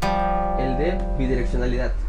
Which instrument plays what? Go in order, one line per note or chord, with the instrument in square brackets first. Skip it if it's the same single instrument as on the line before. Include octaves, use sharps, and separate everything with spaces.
[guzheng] F3 G3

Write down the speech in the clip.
el de bidireccionalidad,